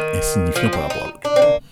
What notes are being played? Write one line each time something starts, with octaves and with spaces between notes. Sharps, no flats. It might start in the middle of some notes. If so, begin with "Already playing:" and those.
Already playing: D#3
F3
C4
D#4
D4
C4
A#3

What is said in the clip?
insignifiants par rapport à l'autre.